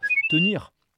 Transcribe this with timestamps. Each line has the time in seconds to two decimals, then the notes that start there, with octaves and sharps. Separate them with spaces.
0.03 G#6
0.09 D#7
0.16 C#7
0.23 E7
0.29 F7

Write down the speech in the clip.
tenir.